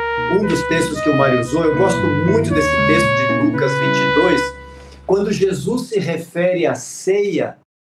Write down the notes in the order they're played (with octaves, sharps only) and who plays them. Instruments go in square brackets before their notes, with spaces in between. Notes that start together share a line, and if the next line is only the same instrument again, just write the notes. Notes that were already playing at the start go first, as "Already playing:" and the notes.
Already playing: [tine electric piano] C#2 [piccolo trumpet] A#4
[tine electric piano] B2 A#3 D#4
[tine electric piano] C#2 [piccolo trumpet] B4
[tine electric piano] B2 G3 A#3 D#4
[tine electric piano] E2 [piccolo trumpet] D#5
[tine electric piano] B2 A#3
[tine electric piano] C#2 [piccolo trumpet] B4
[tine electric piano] B2 A#3 E4
G2
D#3 A#3 E4
[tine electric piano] D#2 [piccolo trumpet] C#5
[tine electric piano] C#3 G#3
A#2
A#3 C#4 E4
[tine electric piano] C#3 [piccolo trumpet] B4
[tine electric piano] G3 C#4 E4
C#2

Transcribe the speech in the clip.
um dos textos que o Mário usou, eu gosto muito desse texto de Lucas 22, quando Jesus se refere à ceia